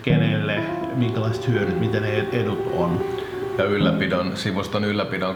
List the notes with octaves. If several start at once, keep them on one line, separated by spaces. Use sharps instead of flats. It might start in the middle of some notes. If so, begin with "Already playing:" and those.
D#3 F#3 B3 C#4
E4
F4
E4
F#4
G4
F#4
G4
F#4
G4
F#4
G4
F#4
G4
F#4
G4
F#4
G4
F#4
G4
F#4
G4
F#4
G4
F#4
G4
F#4
G4
F#4
E3 G#3 C4 C#4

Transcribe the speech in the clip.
kenelle, minkälaiset hyödyt, mm. miten ne edut on. Ja ylläpidon, sivuston ylläpidon